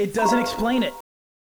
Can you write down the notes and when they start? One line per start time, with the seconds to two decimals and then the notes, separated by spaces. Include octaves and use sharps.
0.19 B5
0.22 A#5
0.25 G4
0.29 F5
0.32 B4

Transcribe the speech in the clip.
it doesn't explain it.